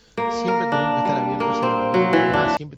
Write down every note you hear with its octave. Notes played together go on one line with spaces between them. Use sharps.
A#3
A#4
D4
G3
A#3
C4
F#3
E3
D4